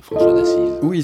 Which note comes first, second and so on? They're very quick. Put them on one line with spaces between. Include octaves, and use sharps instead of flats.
A4 D#5 F4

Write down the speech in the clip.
François d'Assise. Oui,